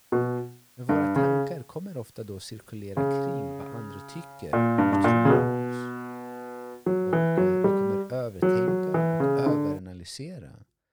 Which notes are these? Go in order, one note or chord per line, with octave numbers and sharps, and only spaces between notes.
B2
G2
C#3
C#3
A#2
G2
G2
A#2
C#3
B2
F#3
E3
F#3
G3
F#3
F#3
E3
C#3
D3